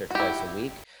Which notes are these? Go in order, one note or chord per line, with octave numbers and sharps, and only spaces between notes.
E4 F#4 G4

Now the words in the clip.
or twice a week,